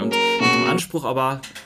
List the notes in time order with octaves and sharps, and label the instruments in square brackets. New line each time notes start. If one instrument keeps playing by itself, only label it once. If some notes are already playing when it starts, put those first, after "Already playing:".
Already playing: [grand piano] F#3 A#3 C#4 G#4 C#5
[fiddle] A#4
[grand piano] B2 A#3 C#4 G#4 [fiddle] F#4